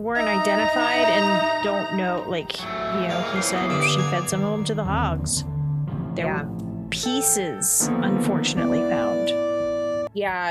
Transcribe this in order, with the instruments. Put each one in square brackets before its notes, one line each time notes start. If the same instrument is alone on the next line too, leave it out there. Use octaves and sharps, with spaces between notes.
[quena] D#4 [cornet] D#5 [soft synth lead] E5 [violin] A#5
[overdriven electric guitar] F#3 A3
[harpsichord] F2 F5 [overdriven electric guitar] G#3 A#3
[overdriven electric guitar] E3 A#3 [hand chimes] C#5 C7
[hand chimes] B3 D#6 C7
[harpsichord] G2 D3 B5 [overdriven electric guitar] D5
[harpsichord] G#5 A#5
[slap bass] D#3
D#2 D3 A3 C4
D3
A1 C3 F3
[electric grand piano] A4 G5
D3 D#3 F3 A#3 B3
[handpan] B3 E4 [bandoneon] D5